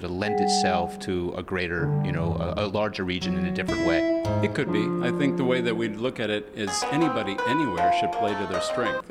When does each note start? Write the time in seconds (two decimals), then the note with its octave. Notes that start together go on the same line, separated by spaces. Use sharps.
0.25 G3 G#4 F#5
1.78 D3 G3
2.13 E2 G2
3.21 F#3
3.68 E4
4.25 G#2
4.67 F3 D4
6.67 G#4
6.82 B3
7.01 C4
7.38 B4
7.77 F3
8.13 A#3
8.28 A3
8.54 D#5
8.70 C4
8.85 C5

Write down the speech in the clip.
to lend itself to a greater, you know, a, a larger region in a different way? It could be. I think the way that we look at it is anybody anywhere should play to their strength.